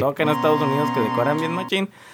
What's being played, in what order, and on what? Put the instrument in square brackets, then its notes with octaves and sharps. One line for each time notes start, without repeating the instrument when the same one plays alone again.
[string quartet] B2 C#4 A#5 C6